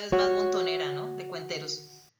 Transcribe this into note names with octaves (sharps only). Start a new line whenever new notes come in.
F#4 C#5